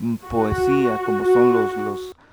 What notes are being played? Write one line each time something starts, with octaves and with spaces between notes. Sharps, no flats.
F#4
F#4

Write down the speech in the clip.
poesía, como son los, los,